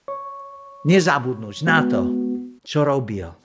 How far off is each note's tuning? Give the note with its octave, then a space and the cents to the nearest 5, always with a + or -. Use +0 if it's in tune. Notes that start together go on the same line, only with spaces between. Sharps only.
C#5 +0 C#6 +0
G#3 +25 B3 +0 F#4 +0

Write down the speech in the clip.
Nezabudnúť na to, čo robil.